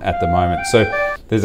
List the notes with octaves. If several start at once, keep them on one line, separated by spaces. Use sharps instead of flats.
F5
G5
D5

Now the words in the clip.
at the moment. So there's